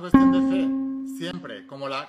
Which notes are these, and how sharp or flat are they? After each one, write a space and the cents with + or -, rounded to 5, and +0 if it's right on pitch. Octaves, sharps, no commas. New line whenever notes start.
C4 +40